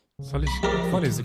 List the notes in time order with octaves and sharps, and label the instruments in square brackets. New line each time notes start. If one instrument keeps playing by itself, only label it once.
[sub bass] C#3
B1
[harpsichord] B5
[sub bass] F3 [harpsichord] G3 A#4 D5
[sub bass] D#3